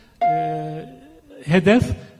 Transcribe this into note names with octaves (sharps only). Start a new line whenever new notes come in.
F5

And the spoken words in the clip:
e, hedef